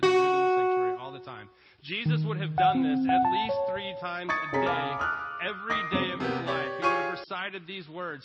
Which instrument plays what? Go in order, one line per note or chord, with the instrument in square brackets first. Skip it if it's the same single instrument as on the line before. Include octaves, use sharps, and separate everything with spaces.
[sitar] F#4
[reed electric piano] D#3
F#5
C4
F#5
A5
C#5
[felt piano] C#6 D#6 G#6 A6 C#7
C3 C#4 G#4 A#5 B6
F5 G#5 A5 B5 D6 F6
D#6 F6 F#6
D6 D#6 A#6 C7 D7
C#3 F#3 C4
[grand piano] C3 A#3 B3 G4
G4 C#5 D5
F4 G4 G#4 C#5 C#6 D#7